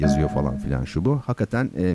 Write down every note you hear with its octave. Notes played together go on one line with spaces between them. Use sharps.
G#3 D#5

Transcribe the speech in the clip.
yazıyor falan filan şu bu. Hakikaten e,